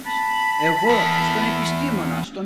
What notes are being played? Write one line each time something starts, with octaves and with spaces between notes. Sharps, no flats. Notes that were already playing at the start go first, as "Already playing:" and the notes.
A5 B5
E2